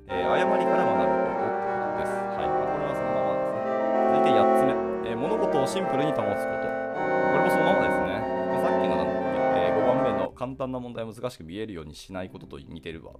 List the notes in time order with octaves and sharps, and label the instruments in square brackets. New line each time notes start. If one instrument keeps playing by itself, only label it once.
[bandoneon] A2 F#3 C4 A#4
A4
A4
C5
A#4
A#2 G3 A#3 A4
F#4
G4
F#4
D#4
F#4
G4
C3 D#3 G3 C4 F#4
C5
A2 A3 C4 D#5
G4
D#4
F#4
A2 F#3 A#3
D#4
D#4
G4
A4
A#2 A3 C4 C5
D5
F#5
G2 D#3 F#3 C4 F#5
F#2 F#3 A3 C4
A#5
A#5
A#5
A5
A#5
A5
A5
C3 D#3 A3 C4 G5
F#5
D#5
D5
A4
G4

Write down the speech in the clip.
えー、誤りから学ぶことってことです。はい。まあ、これはそのままですね。続いて8つ目、えー、物事をシンプルに保つこと。これもそのままですね。まあ、さっきのなんだっけ、えー、5番目の簡単な問題を難しく見えるようにしないことと似てる、